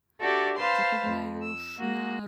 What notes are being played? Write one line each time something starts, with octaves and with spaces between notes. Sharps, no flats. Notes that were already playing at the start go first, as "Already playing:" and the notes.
D4 F#4 G4 A4 D5 E5
B4 C5 F5 A5 C6
F2
E6
A#3 F#4